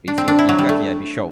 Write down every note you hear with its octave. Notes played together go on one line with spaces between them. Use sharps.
D4
C4
D4
E4
F#3
G3
A3